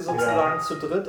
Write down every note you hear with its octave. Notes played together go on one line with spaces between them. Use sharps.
G#5
F6
A#6
D#6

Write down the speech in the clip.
sozusagen ja. zu dritt